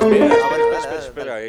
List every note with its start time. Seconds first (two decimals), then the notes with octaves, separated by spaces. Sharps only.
0.01 A3
0.11 G#3
0.21 D4
0.31 A#4